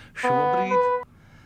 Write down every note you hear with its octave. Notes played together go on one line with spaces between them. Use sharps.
B3
B4